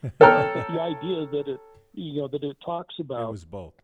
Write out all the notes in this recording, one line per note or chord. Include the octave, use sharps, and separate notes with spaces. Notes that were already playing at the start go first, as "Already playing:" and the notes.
A4 C#5 G5 A#5 F6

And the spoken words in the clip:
Uh, but the idea that it, you know, that it talks about it was both.